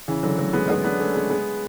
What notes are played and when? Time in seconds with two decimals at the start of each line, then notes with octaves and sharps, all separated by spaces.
0.08 C#3 E3
0.23 D3 F#3
0.38 F#3 A3
0.53 G#3 B3
0.69 G#3 B3
0.84 B3 D4
1.00 A3 C#4
1.15 G#3 B3
1.30 G#3 B3